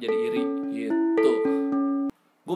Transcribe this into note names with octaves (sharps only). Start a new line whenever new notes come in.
A4
C#4
C#4
E4
A4
C#4
C#4